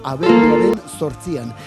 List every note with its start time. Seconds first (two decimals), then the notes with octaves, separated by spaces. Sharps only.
0.23 A4
0.26 F4
0.29 A#3